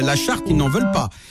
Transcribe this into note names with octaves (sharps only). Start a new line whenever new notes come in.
C#4 E4
B1 G3
C6 F6
G3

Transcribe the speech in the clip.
La charte, ils n'en veulent pas.